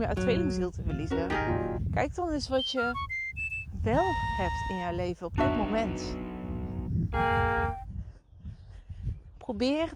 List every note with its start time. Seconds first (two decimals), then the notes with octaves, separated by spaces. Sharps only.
0.17 F#3
0.89 F4
1.10 C#4 F#4 A#4
1.30 D#3 G4 G#4 A#4
1.46 A#2 F#3 F4
2.59 G7
2.77 F6
2.94 C#6
3.10 C7
3.37 E7
3.51 E7
3.95 A#5
5.38 F#3 B3 D4 D#4 F#4 E5
7.14 A#3 G#4 G5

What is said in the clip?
je tweelingziel te verliezen, kijk dan eens wat je wel hebt in jouw leven op dit moment. Probeer